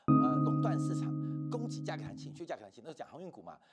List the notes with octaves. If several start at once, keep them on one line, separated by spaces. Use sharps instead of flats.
D3 A3 C4 D#4 D#6